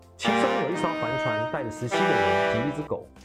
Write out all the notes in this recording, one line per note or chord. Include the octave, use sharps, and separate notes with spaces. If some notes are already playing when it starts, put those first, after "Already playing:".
A#2 G3
D#4
E3 G3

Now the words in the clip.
其中有一艘帆船带着十七个人及一只狗，